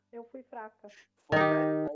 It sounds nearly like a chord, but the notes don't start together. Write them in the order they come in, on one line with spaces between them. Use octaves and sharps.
D#3 D#4 G4